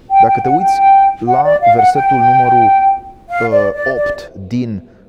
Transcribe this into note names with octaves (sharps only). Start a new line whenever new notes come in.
G5
G5
F#5
G5
F#5
D5
F5
F#5
G5
F5
D5
D5
D5